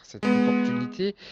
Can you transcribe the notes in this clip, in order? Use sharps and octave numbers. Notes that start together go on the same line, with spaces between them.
G#3 B3